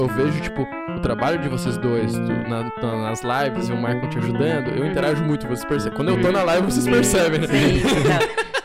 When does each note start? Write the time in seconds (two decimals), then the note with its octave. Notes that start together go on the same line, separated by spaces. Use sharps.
0.08 G#2 E4
0.25 F3
0.40 A3
0.56 C#4
0.72 E4
0.88 F3
1.03 G2 G#3
1.19 C#4
1.35 F2 F3
1.51 F3
1.66 E2 G#3
1.82 C#4
1.98 A#2 F3
2.14 F3
2.29 D4
2.45 F#4
2.61 A4
2.77 A3
2.93 D4
3.08 F#4
3.24 A4
3.40 A3
3.55 A#2 F#3
3.71 B3
3.87 B2 D4
4.03 D#3
4.18 A#2 F#3
4.35 B3
4.50 D4
4.65 D#3
4.82 C#4
4.98 E4
5.13 A3
5.29 A3
5.45 C#4
5.61 E4
5.76 G#2 A3
5.92 A3
6.07 A#2 B3
6.23 D4
6.39 F#4
6.54 G#3
6.70 B2 B3
6.87 D4
7.03 F#4
7.18 G#3
7.33 B3
7.49 E4
7.65 G3
7.82 G3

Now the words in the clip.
eu vejo, tipo, o trabalho de vocês dois, tu- na- na- nas lives e o Marcon te ajudando, eu Uhum. interajo muito, vocês percebem. Quando eu tô Uhum. na live, vocês Sim, percebem, né? Sim, então,